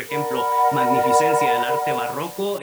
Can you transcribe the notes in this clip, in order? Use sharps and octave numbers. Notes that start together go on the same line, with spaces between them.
A#4 D5 F#5 B5